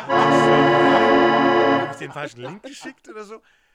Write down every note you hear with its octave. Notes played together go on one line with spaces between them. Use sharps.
A#2 D3 C#4 F4 C#5 B5